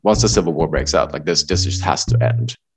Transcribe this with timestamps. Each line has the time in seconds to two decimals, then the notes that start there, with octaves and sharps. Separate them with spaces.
0.14 A#1 G#2
0.32 A#3 D4
0.60 D#3
0.76 D2
1.52 F#2
2.08 A#2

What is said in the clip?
Once the civil war breaks out, like this, this just has to end.